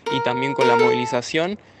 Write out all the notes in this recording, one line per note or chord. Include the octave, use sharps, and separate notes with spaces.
A#4
A#4
A4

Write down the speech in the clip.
también con la movilización,